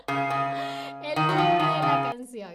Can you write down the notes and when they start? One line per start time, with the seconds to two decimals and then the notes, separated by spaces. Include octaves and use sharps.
0.08 C#3
0.30 C#3
1.16 D#3
1.29 F#3
1.38 F3
1.60 D#3
1.82 C#3